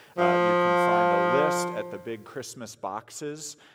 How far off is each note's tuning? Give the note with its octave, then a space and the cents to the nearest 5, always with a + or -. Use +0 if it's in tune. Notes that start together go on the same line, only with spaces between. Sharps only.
F3 +15